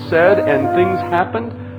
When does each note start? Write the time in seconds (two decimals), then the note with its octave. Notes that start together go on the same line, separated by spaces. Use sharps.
0.24 D#4
0.62 F4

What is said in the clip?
said and things happened,